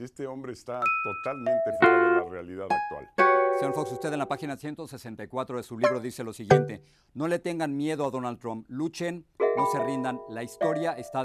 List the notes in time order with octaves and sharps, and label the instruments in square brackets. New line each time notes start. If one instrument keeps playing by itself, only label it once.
[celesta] E6 D#7
E5
[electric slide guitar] F4 F#4 [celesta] A4 F#5
[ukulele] G#5
F#4 G4 B4 C#5
[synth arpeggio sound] D5 C6 E6 G#6 C7
D3 G4 B4 F#5 F#6 G6
[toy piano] F#4 G#4 A#4 D#5 E5 F#5
G5 B5 D6
E5
D5 E5 F5 D6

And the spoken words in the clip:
Este hombre está totalmente fuera de la realidad actual. Señor Fox, usted en la página 164 de su libro dice lo siguiente, no le tengan miedo a Donald Trump, luchen, no se rindan, la historia está